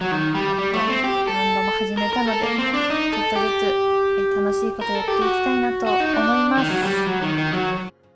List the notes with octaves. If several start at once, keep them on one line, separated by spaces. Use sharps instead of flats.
F#3
D#3
G3
G3
A3
C4
G4
A4
A#4
A#4
A4
A#3
C4
D4
D#4
A4
G4
A#4
A4
G4
F#4
F#4
D#4
D4
D#3
F#3
G3
F#3
D#3
D#3
F#3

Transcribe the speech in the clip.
ちょっとバンドも始めたので、ちょっとずつえ楽しいことやっていきたいなと思います。